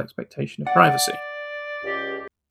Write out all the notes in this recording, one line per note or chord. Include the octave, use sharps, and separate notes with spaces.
D5 F#5
C#2 G4